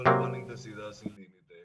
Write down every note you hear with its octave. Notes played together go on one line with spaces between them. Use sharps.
C3 F#3 A#3 C4